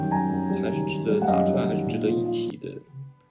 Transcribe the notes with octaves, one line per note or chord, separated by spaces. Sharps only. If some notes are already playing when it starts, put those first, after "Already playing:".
Already playing: F#2 D#3 G3 G5
F#2 G#5 A#5
F#2
G3
D#3
D#3
G3
F#5
F#2 D#5 F5
G3
D#3
A#2
F3
F3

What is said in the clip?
还是值得拿出来，还是值得一提的，